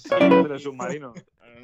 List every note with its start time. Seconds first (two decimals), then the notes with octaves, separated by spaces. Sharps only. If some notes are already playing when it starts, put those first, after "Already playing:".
0.12 C#5
0.20 F#3 C#4 E4 D5
0.31 B4